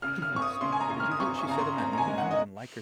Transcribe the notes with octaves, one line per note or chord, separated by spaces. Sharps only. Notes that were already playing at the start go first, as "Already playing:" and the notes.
C#3 F6
F6
C4 C#6
D#6
C#3 C6
G#5
A#5
C#3
F6
D#6
C4 C#6
C#6
C#3 A#5
C6
C4 A#5
A#5
G#5
G#3
F#5
D#5